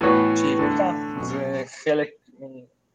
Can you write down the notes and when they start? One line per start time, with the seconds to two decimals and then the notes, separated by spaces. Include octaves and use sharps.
0.01 A2 E3 B3 F#4 C#5
0.59 D3 A3 D4
1.16 B2 F#3 C#4 F#4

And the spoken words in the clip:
שהיא ריקה, זה חלק